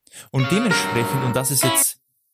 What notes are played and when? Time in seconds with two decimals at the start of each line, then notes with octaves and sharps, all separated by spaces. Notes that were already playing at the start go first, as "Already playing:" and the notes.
0.40 C#5 F5
0.71 G2 F#3 A#4
1.63 C#4 E4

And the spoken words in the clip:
Und dementsprechend, und das ist jetzt